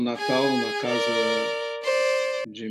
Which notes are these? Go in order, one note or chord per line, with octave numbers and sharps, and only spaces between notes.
G#4 G#5
A#4 D5
C5 D5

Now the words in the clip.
Natal na casa de